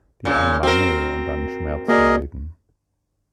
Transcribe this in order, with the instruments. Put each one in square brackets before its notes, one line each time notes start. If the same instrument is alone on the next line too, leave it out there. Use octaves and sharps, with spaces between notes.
[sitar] A#2 C#3
[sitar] C4 A#4 [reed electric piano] F#4
[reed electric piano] A#3 F#4 D5 [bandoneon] G#4 A#4 D#5